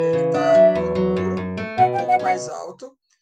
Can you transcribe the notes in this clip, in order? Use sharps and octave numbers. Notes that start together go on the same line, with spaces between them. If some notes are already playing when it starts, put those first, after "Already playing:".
Already playing: E3
C#3
D4 E5
F#3
E2
F#3
F#2
F#2
A3
B2 F#5
G5
B2
F#5
C#4 F#5